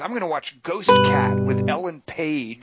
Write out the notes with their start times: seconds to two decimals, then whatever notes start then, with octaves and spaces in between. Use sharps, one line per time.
0.89 G2 B2 G3 B4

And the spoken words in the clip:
I'm going to watch Ghost Cat with Ellen Page.